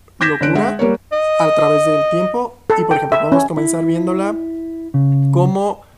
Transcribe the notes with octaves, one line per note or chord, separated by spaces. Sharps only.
D6 G6 G#6 A#6 B6 E7
D3 C#4 F#6 D7
G#3 E5 F#5
G3 A#3 A#4 C#5
D#5
A4
G5
E5
C#4
E4
C#3